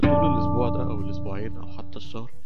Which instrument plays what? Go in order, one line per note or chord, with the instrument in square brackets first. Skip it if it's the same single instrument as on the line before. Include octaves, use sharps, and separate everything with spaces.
[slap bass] F2 A2 D3 [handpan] D4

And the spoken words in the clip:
طول الأسبوع ده أو الأسبوعين أو حتى الشهر